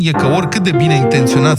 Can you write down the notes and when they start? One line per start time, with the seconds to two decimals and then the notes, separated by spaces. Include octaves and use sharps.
0.14 G2 D3 F3
0.73 F4
0.87 G4
1.02 A#3
1.17 C4
1.31 F3 C4 F4 A#4